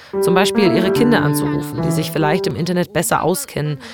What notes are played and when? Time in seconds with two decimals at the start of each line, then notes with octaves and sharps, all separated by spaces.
0.13 G3
0.55 A#3
0.65 E4
0.75 A3
0.85 G3
0.96 D3
1.78 E3
2.19 G3